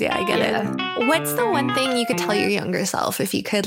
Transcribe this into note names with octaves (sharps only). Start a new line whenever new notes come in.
F4
A3
C2
F#4
A4
D3
A#3
B2
G#4
F5
F3
F#4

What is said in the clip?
Yeah, I get yeah. it. What's the one thing you could tell your younger self if you could?